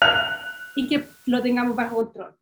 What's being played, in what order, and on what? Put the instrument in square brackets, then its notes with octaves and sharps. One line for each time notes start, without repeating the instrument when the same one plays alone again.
[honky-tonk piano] F#6 F7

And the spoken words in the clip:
y que lo tengamos bajo control.